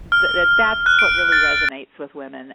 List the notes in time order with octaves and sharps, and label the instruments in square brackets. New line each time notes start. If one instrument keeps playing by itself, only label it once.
[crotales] F6
F#6
D7
A6